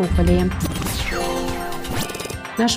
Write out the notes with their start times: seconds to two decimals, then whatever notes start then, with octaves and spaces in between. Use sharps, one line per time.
0.10 F2
0.21 E2
0.29 F2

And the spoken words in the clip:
Уфалея. Наш